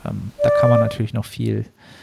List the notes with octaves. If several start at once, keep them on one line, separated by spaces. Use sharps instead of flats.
D5